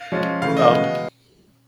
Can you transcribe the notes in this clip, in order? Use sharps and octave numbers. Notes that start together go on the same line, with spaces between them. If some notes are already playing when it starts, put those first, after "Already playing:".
Already playing: F5
F3 G#3 C#4 F4
C#3 E3 A3 F5
D#5
B2 G#3 B3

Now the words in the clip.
Ähm,